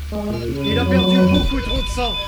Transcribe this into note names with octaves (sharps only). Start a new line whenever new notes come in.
G#3
A#2
C#3
F2
F#3
F#3
F2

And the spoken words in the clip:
Il a perdu beaucoup trop de sang.